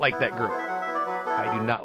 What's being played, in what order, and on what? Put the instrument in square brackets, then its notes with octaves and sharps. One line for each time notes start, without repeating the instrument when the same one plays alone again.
[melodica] B3 E4
F#3
A4
B3 E4 C5
E5
F#3 F#5
E5
B3 E4
D5
F#3 B4
B3 E4 A4
F#3 A4
F#4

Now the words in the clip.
like that group. I do not